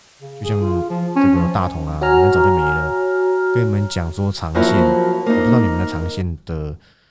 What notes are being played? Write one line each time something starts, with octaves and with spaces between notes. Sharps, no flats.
C#3
G#4
F4
F3
C#4
F3
F#4 C#5 G#5 A#5 F6
F3 F#3 A#3 C4 E4 F#4
A#3 D#4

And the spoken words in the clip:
就像这个大同啊，你们早就没了，跟你们讲说长线，我不知道你们的长线的